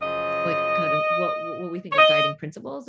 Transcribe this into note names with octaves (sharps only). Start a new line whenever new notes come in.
F#2 C#3 F3 D#5
C#5
D#5